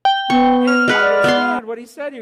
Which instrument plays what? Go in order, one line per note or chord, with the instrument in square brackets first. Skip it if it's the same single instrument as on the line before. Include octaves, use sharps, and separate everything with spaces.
[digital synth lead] G5
[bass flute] B3 [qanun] C#6
[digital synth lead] F6
[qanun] G#3 B4 F#5
[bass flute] D5
[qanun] B3 C6